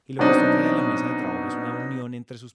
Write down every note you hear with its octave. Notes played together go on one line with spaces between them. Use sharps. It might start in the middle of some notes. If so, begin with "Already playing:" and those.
B2 F#3 C4 D4 D#4